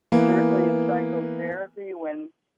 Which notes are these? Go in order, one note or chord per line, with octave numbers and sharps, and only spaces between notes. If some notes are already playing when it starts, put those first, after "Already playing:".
E3 A#3 B3